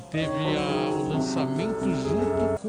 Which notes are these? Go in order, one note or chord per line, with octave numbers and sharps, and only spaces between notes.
D#5
D#3 C#5
F#3 C5
D#3 G#4
F#3
C3
C3
C2 A4
C2
F#2 G#4
A4
F#2
A4